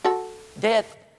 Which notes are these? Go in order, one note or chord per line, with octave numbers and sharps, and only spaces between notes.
F#4 A4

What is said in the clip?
Death